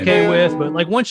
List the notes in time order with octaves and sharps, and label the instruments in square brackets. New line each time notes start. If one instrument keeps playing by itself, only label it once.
[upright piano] D#2 [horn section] G#3
[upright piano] B3
D#3
F#3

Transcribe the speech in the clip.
okay with, but like once